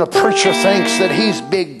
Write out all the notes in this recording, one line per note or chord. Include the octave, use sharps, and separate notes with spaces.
G4
A#3 E4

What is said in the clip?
a preacher thinks that he's big,